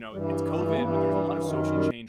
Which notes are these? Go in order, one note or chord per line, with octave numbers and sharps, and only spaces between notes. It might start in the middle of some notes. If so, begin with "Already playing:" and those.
G2 E3 G3
F#3
G3
A3
A3
G2 E3 B3
G3
G3
F#2 D#3 F#3
F#3
G3